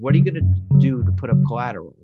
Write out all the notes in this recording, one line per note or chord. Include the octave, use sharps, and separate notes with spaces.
C#3 F#3
F#2
C#3 F#3
F#2
C#3 F#3